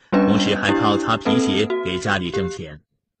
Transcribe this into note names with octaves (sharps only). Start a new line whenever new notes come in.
G3 B3 C#4 D4 B4 D#5
D4 E4 G4
A#3 C4 A4 B4
F#4
G4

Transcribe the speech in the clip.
同时还靠擦皮鞋给家里挣钱。